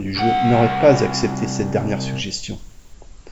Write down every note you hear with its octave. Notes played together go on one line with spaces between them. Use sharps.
C2 F#5